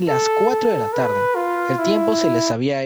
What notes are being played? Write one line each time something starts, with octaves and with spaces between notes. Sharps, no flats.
A4
A4
B4
F4
E4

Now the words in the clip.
las cuatro de la tarde. El tiempo se les había